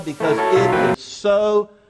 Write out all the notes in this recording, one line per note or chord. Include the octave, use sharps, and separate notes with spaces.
A3 E4 A#4
F#4 A4 C#5
B1 F#3 F4 E5 F5
F2 F#3 A#3 C4 B4 G5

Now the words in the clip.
Because it is so